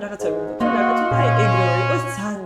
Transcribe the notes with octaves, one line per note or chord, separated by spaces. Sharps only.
G#2
A#3 F#4 D#5 F5 C6
A#2 C#4